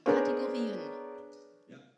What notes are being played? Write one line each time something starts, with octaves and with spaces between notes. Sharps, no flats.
B3 D4 G#4 A#4 C5 C#5